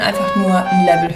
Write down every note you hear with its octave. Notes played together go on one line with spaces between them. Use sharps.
C#5
G5